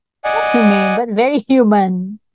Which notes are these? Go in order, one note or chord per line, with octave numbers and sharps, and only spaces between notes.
D5 D#5 F#5 G#5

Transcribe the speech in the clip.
Not humane, but very human